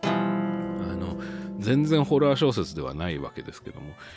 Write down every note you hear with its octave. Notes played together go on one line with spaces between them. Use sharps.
B2 E3 F3 G3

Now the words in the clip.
あの、全然ホラー小説ではないわけですけども、